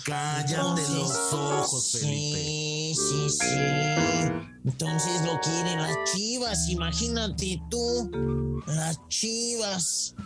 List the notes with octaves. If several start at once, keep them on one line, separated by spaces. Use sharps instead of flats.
F#5
C#4
A#4 E5
E4
F#4 G#4 C#5 D5
D2 G4
B1 F5 G#6 D7 D#7
E2 G#2 E3 A#3
D#2 D3 F#4 F#5 G#5 A#5
A3 G4 D5 B5
D2 E3
D#6
F4
D2 C#3 A#3 G4 A4